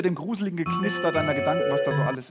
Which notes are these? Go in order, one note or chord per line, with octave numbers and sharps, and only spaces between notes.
F3 B3 F4 C#6 E6 D#7
C5 A6 F#7
G2 A#2 A#4 E5 E6 C#7 D#7 F#7
C#4 F#4 C#5
A4 B4
D3 B5 G#6 A6